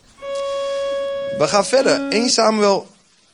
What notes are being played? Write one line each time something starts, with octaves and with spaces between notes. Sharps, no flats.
C#5
C#4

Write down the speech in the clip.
We gaan verder. 1 Samuel